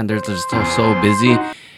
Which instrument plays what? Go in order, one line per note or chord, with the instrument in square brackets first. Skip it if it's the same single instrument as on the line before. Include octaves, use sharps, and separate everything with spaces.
[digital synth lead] C5
[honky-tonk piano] E2 [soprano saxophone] C6
[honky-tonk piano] D#4 F#4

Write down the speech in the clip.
And they're just so so busy.